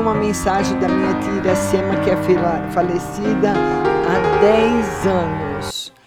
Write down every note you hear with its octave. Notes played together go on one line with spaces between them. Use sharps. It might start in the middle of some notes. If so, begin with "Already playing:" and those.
Already playing: F2 D#3
F2
G#1 C4
C4 D#4
G#1
G2 D4
D#3 D4
C2
C2
D#3 C4
F4 G#4
D2
G4 A#4
D#2 A#4
G#4
G4 A#4
D#2
G2